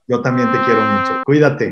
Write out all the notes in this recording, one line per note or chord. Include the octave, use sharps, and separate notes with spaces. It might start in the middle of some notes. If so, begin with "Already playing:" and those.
C4